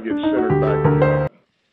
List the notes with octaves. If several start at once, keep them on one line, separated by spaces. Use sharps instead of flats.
D4
D#4
F#4
D2 G4
A4
D2 A#4
C5